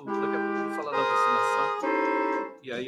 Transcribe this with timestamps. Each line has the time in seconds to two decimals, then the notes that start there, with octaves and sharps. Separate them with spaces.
0.07 G#3 E4 G4
0.92 G#4 A#4 C5 A#5 D#6
1.82 C#4 D#4 E4 G4 A4 C5